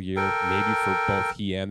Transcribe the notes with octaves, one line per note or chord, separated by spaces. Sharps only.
A4 A#4 G5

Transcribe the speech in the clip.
year, maybe for both he and